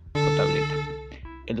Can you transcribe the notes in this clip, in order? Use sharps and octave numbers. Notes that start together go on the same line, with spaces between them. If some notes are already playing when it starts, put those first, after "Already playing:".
D3 A4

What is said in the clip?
o tableta. El